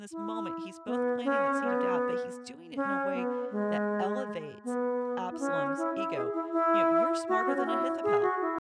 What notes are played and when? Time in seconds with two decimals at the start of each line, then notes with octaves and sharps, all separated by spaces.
0.11 E4
0.86 B3
1.24 C#4
1.62 B3
2.75 C#4
3.13 B3
3.51 G#3
4.64 B3
5.31 E4
5.39 C#4
5.77 E4
5.96 E4
6.15 G#4
6.34 E4
6.53 E4
7.28 F#4
7.47 C#4
7.57 F#4
7.66 E4
8.04 G#4
8.22 F#4
8.41 E4